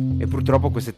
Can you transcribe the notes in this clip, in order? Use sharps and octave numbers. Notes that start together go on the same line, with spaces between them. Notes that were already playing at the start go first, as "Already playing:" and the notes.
Already playing: C3 C4
F2
C3
F2